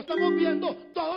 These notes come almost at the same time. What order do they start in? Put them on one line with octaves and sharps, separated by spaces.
F4 G4 G3 D4